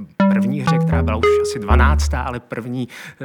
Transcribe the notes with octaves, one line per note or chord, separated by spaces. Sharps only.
G3
E3
E2
G#4
D2